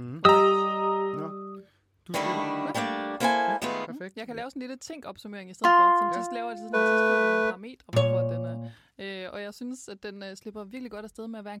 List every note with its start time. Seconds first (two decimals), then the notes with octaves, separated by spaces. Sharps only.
0.25 G3 G4 D#5 A#5 D#6 E6
2.14 D3 D#3 G3 A3 D4 E4
2.74 G3 A3 A#3 D4 D5
3.20 A#3 B3 E4 A4 C5 G#5
3.62 D#3 G#3 A3 B3 F4
5.64 F4 C6
6.73 A3 B4
7.93 A#2 C#5